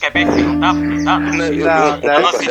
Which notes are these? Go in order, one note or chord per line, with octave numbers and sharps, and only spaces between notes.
E2 D4 D5 F5